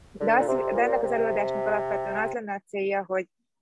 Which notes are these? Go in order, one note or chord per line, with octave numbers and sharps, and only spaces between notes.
D3
A#2
C3
A#2
C3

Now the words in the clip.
De, azt, de ennek az előadásnak alapvetően az lenne a célja, hogy